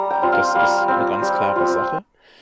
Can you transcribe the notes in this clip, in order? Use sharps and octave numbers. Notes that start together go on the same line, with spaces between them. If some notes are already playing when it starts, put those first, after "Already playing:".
Already playing: G3 A#5
G5
C4 F4
F5
G3 F5
C4 F4
G3
C4 F4